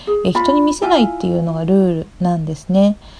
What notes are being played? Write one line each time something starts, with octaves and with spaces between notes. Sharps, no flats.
G#4
F4 B5
E4 F4 G#5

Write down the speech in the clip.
え人に見せないっていうのがルールなんですね。